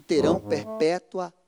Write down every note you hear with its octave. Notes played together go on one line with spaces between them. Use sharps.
E2 A2 F3 G3
G#2
A3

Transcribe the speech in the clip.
terão perpétua